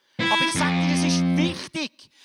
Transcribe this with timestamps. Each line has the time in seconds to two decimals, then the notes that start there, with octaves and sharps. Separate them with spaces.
0.20 E4
0.55 F2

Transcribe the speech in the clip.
Aber ich sag dir, es ist wichtig.